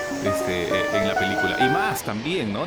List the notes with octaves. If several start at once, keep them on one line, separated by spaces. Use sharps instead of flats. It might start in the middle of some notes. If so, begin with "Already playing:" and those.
Already playing: F#4 D5
C#4
D#5
F#4
D#4 D5
E5
A4
F#5
D#4
F#5
G4 G5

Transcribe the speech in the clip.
este, eh, en la película. Y más también, ¿no?